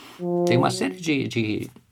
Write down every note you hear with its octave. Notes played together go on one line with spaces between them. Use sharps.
F3
F#3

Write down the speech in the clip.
tem uma série de, de